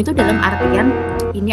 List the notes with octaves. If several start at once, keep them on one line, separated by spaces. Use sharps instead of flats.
C2
B2 B3
A#3
F#3
A#3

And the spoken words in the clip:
itu dalam artian ini